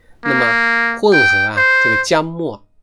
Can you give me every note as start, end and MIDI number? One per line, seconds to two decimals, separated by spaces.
0.25 0.98 58
1.13 1.47 79
1.57 2.02 72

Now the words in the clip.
那么混合啊这个姜末